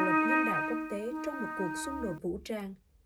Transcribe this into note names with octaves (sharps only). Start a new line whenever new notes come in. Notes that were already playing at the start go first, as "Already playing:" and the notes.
Already playing: D#4
D#4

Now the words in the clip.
luật nhân đạo quốc tế trong một cuộc xung đột vũ trang?